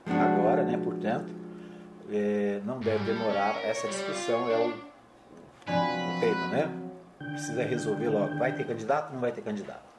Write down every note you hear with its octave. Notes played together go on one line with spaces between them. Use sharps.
F3 G#3 B3 D4 F#4
G#2
G3
A4
C#4
A#4
C#5
G3
F4
C#5
D4
F3 F#3 C4 D4 B4 D5 B5
D3 D#3 G5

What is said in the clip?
agora, né, portanto, é, não deve demorar, essa discussão é o, o tema, né? Precisa resolver logo. Vai ter candidato ou não vai ter candidato?